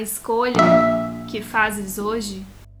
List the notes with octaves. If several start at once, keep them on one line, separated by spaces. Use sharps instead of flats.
A#1 E5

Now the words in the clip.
escolha que fazes hoje